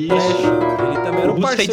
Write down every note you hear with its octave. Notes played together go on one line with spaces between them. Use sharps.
F#3 B3
A#2
A#2 D#4
A#3 E4
A#2 F#4
A#2 A#4
F#3 G#4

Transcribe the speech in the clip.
Isso. trash. Ele também era O um russo parceiro.